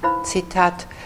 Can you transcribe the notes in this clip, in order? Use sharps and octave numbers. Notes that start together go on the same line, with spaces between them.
D#4 E4 B4 C5 F5 B5